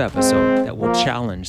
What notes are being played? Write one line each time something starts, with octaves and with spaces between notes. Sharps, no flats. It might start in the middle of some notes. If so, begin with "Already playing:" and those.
G#3 C4
F3 A#3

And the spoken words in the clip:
episode that will challenge